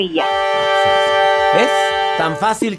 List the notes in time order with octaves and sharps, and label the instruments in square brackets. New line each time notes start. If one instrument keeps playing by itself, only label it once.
[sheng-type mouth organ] G4 A4 D5 G5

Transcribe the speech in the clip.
y ya. Ah, ¿Ves? Tan fácil